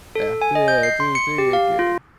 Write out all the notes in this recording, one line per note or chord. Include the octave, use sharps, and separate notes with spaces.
A4
G#5
D#5
G6
C7
C6
C#7
G4
F5
F4